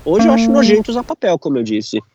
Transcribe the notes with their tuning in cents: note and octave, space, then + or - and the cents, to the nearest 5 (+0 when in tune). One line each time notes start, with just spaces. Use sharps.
A#3 -40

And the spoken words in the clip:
Hoje eu acho nojento usar papel, como eu disse.